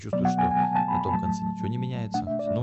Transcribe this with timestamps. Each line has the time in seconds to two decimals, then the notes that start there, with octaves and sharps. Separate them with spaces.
0.13 B2 F#3 B3 D5
0.25 F#5
0.38 G#5
0.51 G#5
0.63 A5
0.76 A5
0.88 B5
1.01 B5
1.13 A2 F#3 A3 A5
2.14 B2 A3 D4 F#5
2.27 E5
2.39 D5